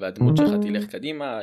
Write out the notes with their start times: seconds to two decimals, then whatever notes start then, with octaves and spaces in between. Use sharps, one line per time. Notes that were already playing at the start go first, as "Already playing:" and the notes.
0.21 B2
0.30 D#3
0.38 D4
0.47 G#3